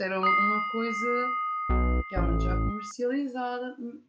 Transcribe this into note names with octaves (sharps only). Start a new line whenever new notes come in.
D#6 C7
B1
A1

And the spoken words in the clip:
era uma coisa realmente já comercializada,